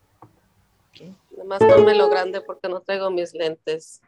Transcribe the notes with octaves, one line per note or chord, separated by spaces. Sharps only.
A4
C#5
G#4